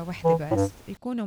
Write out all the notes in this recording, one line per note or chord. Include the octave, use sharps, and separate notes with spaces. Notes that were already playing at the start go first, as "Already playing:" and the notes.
E3
A2
G2